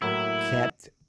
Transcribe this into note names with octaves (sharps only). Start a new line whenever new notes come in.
A2 F#3 A#3 E4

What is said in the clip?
kept